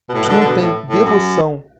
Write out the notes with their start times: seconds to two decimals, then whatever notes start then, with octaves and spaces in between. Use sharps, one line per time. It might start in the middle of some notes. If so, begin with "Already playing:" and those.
0.09 B2
0.14 A2
0.24 B2
0.29 D3
0.40 D3
0.44 B2
0.59 A2
0.90 A2
1.05 F#2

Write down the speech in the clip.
Gente não tem devoção